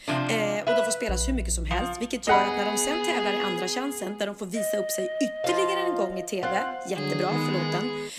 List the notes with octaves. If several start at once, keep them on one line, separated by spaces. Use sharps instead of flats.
C3 F3 D4
B4 E5
A#1
F3
B3 G#4 D#5 F#5 B5
D#5
F3 F4 F5
C4 F4 F#5
D3 F#3 G3 G#4
D#3 G#3 B3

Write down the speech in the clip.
eh, och de får spelas hur mycket som helst vilket gör att när de sen tävlar i andra chansen där de får visa upp sig ytterligare en gång i TV, jättebra för låten,